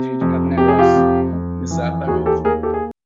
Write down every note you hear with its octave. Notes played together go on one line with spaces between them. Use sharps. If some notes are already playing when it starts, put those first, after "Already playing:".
Already playing: C3
F2
C3 G4
G#4
F4 G4
F2
F2
E3
D#2 F#4 G#4
G4 A4
A#3 G#4 A#4
G4 A4
G#4